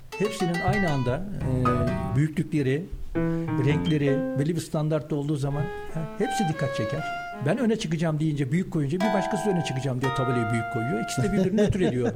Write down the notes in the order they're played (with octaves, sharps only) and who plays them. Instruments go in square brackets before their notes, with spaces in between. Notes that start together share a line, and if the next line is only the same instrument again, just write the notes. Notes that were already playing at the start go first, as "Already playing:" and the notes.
[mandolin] A4
C#5
F#4
G4
G4
B4
[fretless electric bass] G1 C#2 D#3 [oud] F#2
[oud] B3 D4 E4 [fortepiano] D#6
[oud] F#3 G4
[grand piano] E3
D#3
F2
G7
C4
[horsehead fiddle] G#4
A3
G5
C#5
F5
G#3
[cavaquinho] E4 F#5 A5 [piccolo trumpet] G5
[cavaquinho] A#4 D#6 [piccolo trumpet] F5